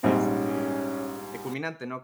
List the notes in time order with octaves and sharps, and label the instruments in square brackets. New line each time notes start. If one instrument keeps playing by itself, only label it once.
[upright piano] A#1 G#2 G3 [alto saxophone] C4
[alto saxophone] C#4